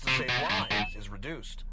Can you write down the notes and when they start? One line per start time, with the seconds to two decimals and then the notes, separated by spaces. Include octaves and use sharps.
0.08 C3
0.29 B2
0.50 G2
0.71 G#2